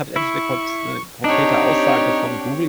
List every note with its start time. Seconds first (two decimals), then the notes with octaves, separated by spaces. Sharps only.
0.16 E4 C#6
1.24 C4 D4 D#4 G4 C#5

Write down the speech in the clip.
habe ich endlich eine, eine, konkrete Aussage von Google.